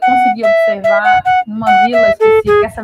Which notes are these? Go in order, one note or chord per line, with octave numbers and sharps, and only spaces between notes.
F#5
E5
E5
F#5
F#5
F#5
E5
A4
G#4